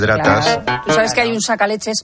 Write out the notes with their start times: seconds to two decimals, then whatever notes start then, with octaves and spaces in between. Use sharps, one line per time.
0.25 C#4
0.46 A#3
0.67 B2
0.89 D#3